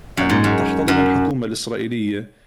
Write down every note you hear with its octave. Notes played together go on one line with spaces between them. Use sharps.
F#2
G#2
F#2
F#2